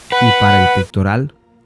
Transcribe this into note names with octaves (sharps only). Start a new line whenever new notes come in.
B4 F#5 B5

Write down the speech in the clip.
y para el pectoral,